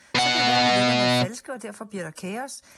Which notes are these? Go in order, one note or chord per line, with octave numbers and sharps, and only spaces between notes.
B2 F#5